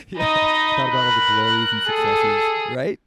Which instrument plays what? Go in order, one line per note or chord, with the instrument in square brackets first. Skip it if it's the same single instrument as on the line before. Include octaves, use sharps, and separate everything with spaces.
[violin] D#4 D#5 [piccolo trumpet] B5
[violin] A#4 F#6
[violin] G#4 [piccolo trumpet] A4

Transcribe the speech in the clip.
yeah. Thought about all the glories and successes, Right.